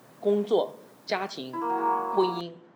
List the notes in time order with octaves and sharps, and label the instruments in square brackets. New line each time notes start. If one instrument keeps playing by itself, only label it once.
[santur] E4
A#3
F#3
G#3
F#3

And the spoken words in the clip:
工作、家庭、婚姻、